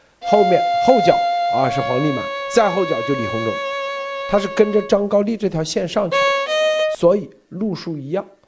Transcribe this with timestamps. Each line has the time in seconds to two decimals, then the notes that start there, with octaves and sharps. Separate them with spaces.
0.24 F5
1.72 C#5
6.12 C#5
6.48 D#5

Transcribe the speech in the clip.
后面后脚啊是黄立满，再后脚就李鸿忠，他是跟着张高丽这条线上去的，所以路数一样。